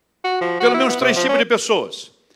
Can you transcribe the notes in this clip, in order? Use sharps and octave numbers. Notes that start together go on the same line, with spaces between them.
F#4
F3
F#4
E4
B3
C3
F3
C#4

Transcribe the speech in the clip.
Pelo menos três tipos de pessoas: